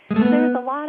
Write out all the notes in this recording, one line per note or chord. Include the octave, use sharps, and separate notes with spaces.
G#3
A3
B3